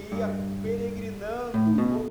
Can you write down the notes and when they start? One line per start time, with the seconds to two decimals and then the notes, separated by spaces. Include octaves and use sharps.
0.12 G2
1.54 A2
1.78 B2